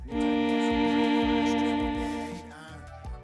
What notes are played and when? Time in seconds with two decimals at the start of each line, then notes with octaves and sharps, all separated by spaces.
0.12 A#3 D4